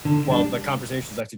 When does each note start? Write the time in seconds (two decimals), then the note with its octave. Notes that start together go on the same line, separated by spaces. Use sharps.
0.05 D3
0.32 G3 D4